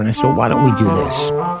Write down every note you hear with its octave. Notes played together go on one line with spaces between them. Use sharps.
D4
D4
C4
E3
D3
C3
D3
F3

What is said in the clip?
And I said, well, why don't we do this?